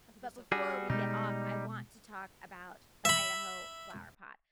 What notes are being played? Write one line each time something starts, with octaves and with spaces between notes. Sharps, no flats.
G3 F#4 G#4
B2 G3 G#3 D#4
E5 B5